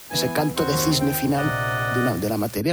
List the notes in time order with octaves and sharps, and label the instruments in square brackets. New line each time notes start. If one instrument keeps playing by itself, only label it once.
[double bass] E3 B3 [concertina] G#5
[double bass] D#2 C4 [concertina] F#4 C5 C#6
[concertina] G5
[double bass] A#1 C3 [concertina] D5 D#5 F#5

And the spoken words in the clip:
Ese canto de cisne final de, una, de la materia.